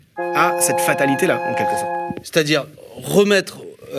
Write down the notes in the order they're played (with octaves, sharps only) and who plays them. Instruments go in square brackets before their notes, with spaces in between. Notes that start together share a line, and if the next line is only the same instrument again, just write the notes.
[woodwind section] F3 G#5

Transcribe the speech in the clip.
à cette fatalité-là, en quelque sorte. C'est-à-dire remettre